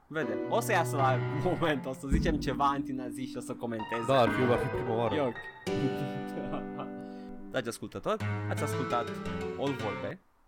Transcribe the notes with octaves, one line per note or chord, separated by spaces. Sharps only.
B3 D4 E4 F#4
B2
B1 G2 C7
F3
B3 D4
A#5
D#6
G6
G#2
A2
B4
F#3
G4
A5
A#6
G3 B3 D4
G#2
A3
E3
G#4
G3
F2
F#4
A#3
C3